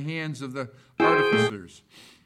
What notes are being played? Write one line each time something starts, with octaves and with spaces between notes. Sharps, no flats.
E4 F#4 G#4 C5 G5
A#2 A3